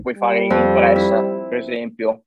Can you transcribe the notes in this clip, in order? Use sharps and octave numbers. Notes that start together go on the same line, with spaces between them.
G3
F2
E4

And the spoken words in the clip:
puoi fare in pressa, per esempio.